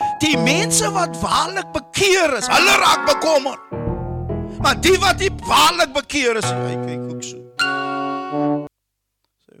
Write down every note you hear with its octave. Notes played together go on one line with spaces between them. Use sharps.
G#5
E3
B3
C#4 C5 F#5
C5
F#3 C#4
A4 C6
D#2 A#2
E1 F3
E3 G#3 E4
D1 D2 G2
F#3 A#5
B2
C#3 F#4 F6 F#6 F7
D3